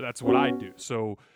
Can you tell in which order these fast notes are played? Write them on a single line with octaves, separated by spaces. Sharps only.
B3 C#4 F#4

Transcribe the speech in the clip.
That's what I do. So